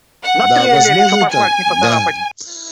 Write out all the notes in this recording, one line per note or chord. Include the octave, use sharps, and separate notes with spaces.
F#5
G#5